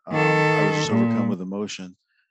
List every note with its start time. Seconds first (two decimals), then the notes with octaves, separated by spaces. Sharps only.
0.12 D#3 A4
0.88 A#2